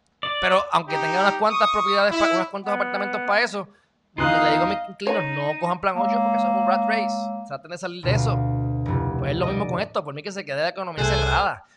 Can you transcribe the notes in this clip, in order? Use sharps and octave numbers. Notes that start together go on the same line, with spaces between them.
D5
D#4 G4
C#6 D#6
E4
B3
E2 D#4 F4 D#5 F5 G#5 F#6
D#4 C#5
G#3 A#3 C#5 E6
D2 B2 F4
F1 A2
D5 D#5
C2 A3 G#4 C5 G#5 F#6